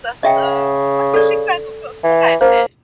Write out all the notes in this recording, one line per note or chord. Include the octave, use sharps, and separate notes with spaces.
C#3 D#5 E5 G5
A4 D5
E3
A#3 C5